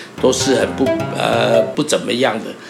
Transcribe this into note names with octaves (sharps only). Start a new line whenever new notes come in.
E2
C3
F2
E4
C#3
C3
E5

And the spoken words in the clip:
都是很不呃不怎么样的。